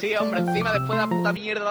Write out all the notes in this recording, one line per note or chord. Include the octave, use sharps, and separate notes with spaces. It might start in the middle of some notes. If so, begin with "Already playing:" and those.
A3 D5
F5
F3
G5
C2
D6
C3 E6
A3 C6
F3 A#5